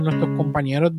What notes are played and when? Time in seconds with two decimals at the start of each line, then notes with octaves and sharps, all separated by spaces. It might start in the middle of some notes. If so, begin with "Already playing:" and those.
Already playing: C#5
0.11 C#3 G#3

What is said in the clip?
nuestros compañeros